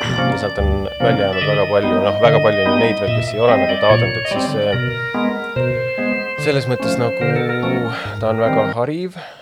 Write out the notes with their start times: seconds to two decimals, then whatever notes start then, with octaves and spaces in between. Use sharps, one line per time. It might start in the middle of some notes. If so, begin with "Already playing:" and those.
Already playing: D5
0.18 C3 F3 A#3 C#4
0.59 D2
1.00 C3 F3 A#3 C#4
1.33 E5
1.41 D3 D#5
1.83 G3 B3 D#4
2.24 D3
2.66 G3 B3 D#4
3.07 A#2 E5
3.28 E5
3.48 G3 C4 D#5
3.69 D5
3.90 A#2 C#5
4.25 D#5
4.31 G3 C4 D5
4.72 B2 A#4
5.14 G#3 B3
5.56 B2 C5
5.98 G#3 B3
6.38 D3
6.80 F3 A3 C#4
7.21 D3 A#4
7.36 A4
7.49 A#4
7.63 F3 A3 C#4
8.05 G#2
8.45 D#3 G3 C4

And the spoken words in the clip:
ja sealt on välja jäänud väga palju, noh, väga palju on ju neid veel, kes ei ole nagu taotlenud, et siis see mm. selles mõttes nagu ta on väga hariv